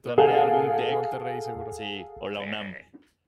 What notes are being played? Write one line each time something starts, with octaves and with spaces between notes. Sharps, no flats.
G#4 A4 F5 F#5